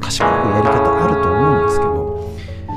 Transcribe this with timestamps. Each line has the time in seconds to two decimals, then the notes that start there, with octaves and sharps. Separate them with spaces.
0.20 A#2 E3 G#3 C#4 G#4
0.65 A2 C#3